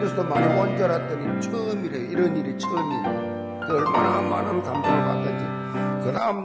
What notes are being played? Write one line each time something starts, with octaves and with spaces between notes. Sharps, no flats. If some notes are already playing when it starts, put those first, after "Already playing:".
Already playing: C3 F3 A#3 D4
C3 F3 A#3 D4 F5
D#5
F5
A2 G3 C4
A2 G3 C4
C6
A#5
A5
G2 F3 A#3 D4 G5
F6
D#6
D6
C6
G2 F3 A#3 D4 A#5
A#5
C3 G3 D4 A5
C3 G3 D4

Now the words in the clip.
데서도 많이 알았더니 처음이래. 이런 일이 처음이래. 그 얼마나 많은 감동을 받던지. 그 다음